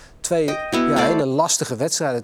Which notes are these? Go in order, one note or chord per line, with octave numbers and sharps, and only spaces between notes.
D#5 G5
B3 E4 F#4
A3 C5 D5